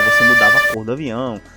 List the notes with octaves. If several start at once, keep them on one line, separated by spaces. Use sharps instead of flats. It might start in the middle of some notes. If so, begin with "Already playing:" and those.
Already playing: D5
D5